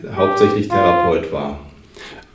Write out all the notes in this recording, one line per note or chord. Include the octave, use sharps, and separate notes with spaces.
G4
F4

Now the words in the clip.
hauptsächlich Therapeut war.